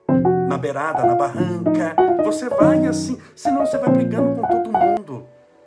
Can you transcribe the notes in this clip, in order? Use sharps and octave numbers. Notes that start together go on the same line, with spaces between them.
F2 C3 F3 C4 C5
F#4 F#5
F#5
F4 F5
A2
F3
D#4 D#5
F#4 F#5
F4 F5
D#4 D#5
C#5
F#2 D#3 D#4 D#5
F5
D#5
C#5
A#2 F3 C4 C5
C#4 C#5
F#5
F4 F5
F#5
F4 F5